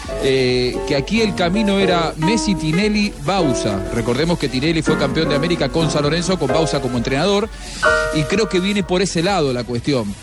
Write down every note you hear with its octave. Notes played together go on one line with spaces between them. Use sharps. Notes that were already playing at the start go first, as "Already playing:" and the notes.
G#4 C5 E5
F#5
C#4 G4 A4
G#2 D#3 A#3
F4 D5 A5
C#3 G3 D#4 G4 A#4 B4
D#4
G#4
F#3 E4
F#3 G#3 A#3 F6 A6
B3 C#4 F#4 C5
A2 C#3 E3 F3
G#4 C5 D#5 F5
A#4 D#5 D6 F6 F#6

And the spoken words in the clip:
eh, que aquí el camino era Messi, Tinelli, Bausa. Recordemos que Tinelli fue campeón de América con San Lorenzo, con Bausa como entrenador. Y creo que viene por ese lado la cuestión.